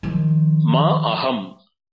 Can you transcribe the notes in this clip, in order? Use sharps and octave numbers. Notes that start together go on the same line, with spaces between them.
D#3 F3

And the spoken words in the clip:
Ma aham,